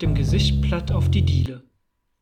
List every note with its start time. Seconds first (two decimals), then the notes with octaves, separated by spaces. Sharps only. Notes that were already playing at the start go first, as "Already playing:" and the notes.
0.05 G#1
0.28 C#2
0.89 F1